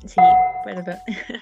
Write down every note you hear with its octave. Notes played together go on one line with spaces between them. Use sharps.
F#5